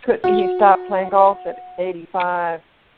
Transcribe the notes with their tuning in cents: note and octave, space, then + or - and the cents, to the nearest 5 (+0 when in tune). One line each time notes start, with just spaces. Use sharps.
F#4 -25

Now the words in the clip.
could he stopped playing golf at 85